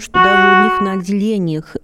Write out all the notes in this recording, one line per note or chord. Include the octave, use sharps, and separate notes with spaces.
F#4